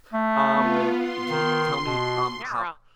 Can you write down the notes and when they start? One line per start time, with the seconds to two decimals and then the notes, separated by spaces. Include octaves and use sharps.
0.13 A3
0.52 B3 F4
0.97 C6
1.28 D#3
1.86 B2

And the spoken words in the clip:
um, do you, tell me um how wrong.